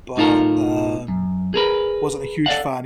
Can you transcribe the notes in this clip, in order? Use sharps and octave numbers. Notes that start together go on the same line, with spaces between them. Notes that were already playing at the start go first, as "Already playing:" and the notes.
A2 D#4 F4 A4 A#4
F#2
G#4 A#4 B4
A4 D5 D#5 F5 F#5